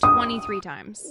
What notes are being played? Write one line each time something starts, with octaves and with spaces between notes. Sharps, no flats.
D#6